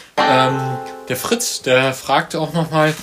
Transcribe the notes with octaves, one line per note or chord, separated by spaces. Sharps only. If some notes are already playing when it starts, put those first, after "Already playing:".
G#3 C4 F#4 G4 A4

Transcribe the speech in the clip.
Ähm, der Fritz, der fragte auch nochmal,